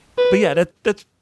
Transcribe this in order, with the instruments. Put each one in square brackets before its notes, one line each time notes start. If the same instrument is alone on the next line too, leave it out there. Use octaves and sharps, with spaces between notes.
[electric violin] B4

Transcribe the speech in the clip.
But yeah, that that's